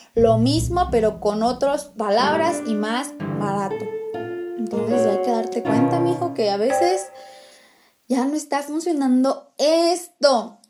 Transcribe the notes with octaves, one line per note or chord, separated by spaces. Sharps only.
A#2
C2 F3
E3 F3
F#3
G2 A#2 G3 A3
D4
G2 D3 E3
A4
F4
G#3 A#3
C4 F#4 C#5
B2 D#3 C#4 F4
C5 D5 G5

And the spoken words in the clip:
lo mismo, pero con otras palabras y más barato. Entonces ya hay que darte cuenta, mijo, que a veces ya no está funcionando esto.